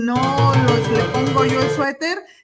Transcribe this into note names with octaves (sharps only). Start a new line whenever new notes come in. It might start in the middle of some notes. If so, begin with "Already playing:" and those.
D3
F3
A#2
C3
D3
G3
D3
F3
D3
D3
D3
D3
F3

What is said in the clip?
no los, le pongo yo el suéter,